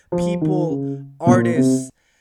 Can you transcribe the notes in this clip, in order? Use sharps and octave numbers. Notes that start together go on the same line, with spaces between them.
F3
D#3
C#3
A#2
C3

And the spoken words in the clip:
people, artists.